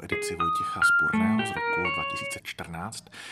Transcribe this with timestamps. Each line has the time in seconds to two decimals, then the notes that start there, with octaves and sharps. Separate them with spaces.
0.12 G#4
0.40 D#6
0.82 F6
1.13 A3
1.39 G4
1.57 A#4
1.85 C#5